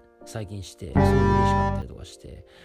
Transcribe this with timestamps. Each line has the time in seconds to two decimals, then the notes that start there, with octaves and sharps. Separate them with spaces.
0.96 F#1 C#3 G3